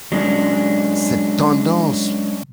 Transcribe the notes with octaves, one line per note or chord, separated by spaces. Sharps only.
F#3 G#3 C#4 D4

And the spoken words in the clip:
cette tendance